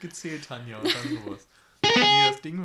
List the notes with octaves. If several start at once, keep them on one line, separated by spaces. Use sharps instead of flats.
G#4
A#4
B3
G#4